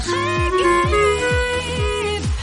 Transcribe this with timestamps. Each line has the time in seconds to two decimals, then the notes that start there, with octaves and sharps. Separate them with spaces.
0.07 F4
0.52 F#4
0.64 F4
0.92 G#4
1.20 B4
1.77 G#4